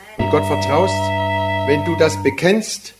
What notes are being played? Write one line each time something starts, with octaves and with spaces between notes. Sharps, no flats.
G2 E5 A#5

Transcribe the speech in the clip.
und Gott vertraust, wenn du das bekennst,